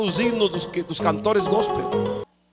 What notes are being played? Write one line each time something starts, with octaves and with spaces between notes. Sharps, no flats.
F3
B4
A#4
F3
G#2
F#4
F#3 G#4
G#4
F#4
G#2 A#4
B4